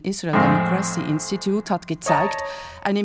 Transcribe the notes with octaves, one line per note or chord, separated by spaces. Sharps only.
F2 A2 G#3 C4 F5
C#5 D#5 A5 A#5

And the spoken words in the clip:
Israel Democracy Institute hat gezeigt, eine